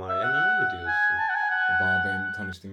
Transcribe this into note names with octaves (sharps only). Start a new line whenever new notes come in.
E5
F#5
G#5
A5
F#5
G#5
F#5